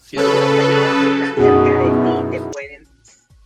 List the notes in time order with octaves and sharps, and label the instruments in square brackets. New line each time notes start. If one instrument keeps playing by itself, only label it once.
[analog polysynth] C#3 A4 B4
[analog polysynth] F#2 B2 [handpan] D#4 F#4 G#4
[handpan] E4